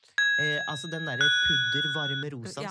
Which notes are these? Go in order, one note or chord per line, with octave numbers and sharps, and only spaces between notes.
G#6
F#6